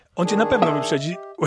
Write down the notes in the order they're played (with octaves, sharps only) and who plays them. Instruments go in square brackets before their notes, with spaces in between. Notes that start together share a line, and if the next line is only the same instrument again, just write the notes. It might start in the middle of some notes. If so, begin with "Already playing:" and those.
[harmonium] D#3 D4 G#4
[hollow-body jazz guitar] D#5 E5
[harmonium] G4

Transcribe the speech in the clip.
On cię na pewno wyprzedzi,